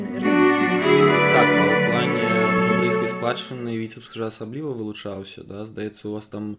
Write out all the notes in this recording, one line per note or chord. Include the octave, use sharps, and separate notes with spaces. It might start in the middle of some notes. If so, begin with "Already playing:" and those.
Already playing: A2 F#3 B3
D4 F#4
D3 F#3 A3 E4 G#4
B4 D5
B4 D5
B4 D5
B2 F#3 A3 A4 C#5